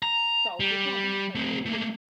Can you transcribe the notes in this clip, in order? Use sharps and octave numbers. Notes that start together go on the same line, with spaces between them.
A#5
G3
A3 C4
A3 A#3